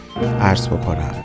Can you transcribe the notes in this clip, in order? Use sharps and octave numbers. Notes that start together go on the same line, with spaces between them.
C#2 B2 A#3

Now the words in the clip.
عرض بکنم.